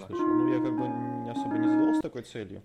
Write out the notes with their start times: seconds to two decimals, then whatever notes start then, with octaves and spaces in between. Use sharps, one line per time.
0.13 F4
0.19 D#4
0.78 C#4
1.36 C#4
1.51 D#4
1.65 D#4